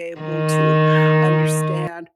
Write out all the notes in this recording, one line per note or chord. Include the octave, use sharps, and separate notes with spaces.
D#3